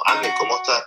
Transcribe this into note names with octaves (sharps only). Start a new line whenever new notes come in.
D#4
F#4